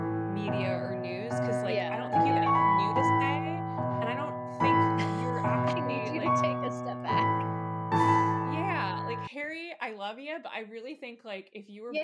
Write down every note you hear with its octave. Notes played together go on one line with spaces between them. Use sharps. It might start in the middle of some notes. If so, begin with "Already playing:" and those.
Already playing: A2 E3
B2
B2
A2 E3 G#5
C#6
B5
A2 E3 B5
B2
A2 E3 B5
B2
B2 C#6
A2 E3 B5
A2 E3 A5
B5
A5